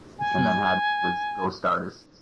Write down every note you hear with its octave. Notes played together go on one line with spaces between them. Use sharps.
G#5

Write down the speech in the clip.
and then had this Ghost Artist